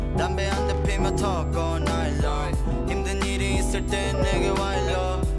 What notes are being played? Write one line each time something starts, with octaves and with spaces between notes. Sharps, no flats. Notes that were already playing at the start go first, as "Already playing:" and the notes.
Already playing: A4
C#3 F#3 C#4
G#4 B4
F#2 C#3 F#3
B2 G#3 B3 D4
A4
C#2 C#3 F3 A3
B2 G#3 D4
G#4
A4
D5
A4 C#5
F2 C#3 F3 B3
G#4 B4